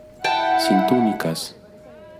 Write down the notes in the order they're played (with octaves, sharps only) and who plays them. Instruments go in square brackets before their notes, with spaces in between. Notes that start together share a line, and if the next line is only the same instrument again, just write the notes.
[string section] E4 F#5 [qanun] G5 A5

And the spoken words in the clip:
sin túnicas,